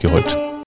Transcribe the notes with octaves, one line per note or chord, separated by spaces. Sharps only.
C#4
G#4
D4